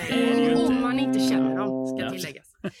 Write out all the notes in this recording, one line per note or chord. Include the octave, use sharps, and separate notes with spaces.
A#3 C4
C3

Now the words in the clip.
Det är det om, inte. om man inte känner dem, ska Ja. tilläggas.